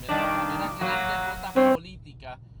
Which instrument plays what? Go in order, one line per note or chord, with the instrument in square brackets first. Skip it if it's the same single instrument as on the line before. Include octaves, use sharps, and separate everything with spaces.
[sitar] G2 D#3 D4
F#3 A#3 F#4
[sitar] G2 C#5 [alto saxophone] C4